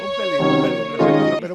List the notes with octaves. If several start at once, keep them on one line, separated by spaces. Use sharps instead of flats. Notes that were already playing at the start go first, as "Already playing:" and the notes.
Already playing: C#5
C3 D#3 F#3 C#4
D#3 G#3 C#4 F4 D#5